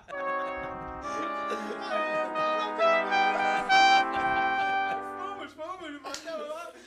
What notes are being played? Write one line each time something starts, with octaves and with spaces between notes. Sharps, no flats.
C4 D#4 F#4 C#5
G#3 C#4 E4 G4 D5
G#3 B3 D#4 D#5
D#5
G3 B3 D#4 E5
G5
G5
A3 C4 E4 G4 G5
G5
B3 D4 G4